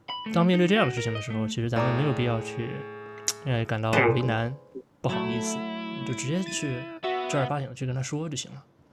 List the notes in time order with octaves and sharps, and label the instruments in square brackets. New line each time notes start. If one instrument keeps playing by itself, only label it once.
[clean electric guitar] B5
A3
D#4
F#4
A#4
D#5
A3
[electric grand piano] A2 [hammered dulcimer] G#4 [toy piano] D5 A#5 D6
[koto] G#4 B4 C5 D5 F#5 A5
[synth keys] F#3 A3 [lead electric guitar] E4
[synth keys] A6 D#7
[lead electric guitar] B3 [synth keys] F#4 E5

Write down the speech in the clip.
当面对这样的事情的时候，其实咱们没有必要去，呃，感到为难、不好意思，你就直接去正儿八经的去跟他说就行了。